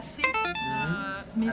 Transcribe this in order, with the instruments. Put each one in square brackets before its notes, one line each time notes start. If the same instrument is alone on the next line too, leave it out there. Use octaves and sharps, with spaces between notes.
[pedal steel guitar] C5
A4
F4
A5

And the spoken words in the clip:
fée. euh, mais Mhm.